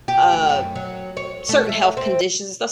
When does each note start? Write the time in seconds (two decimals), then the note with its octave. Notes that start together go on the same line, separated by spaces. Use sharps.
0.08 G4
0.33 D2
0.49 F#2
0.76 F#3
1.17 C#5
1.49 A3
1.69 E5
1.97 C4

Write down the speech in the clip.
uh certain health conditions and stuff.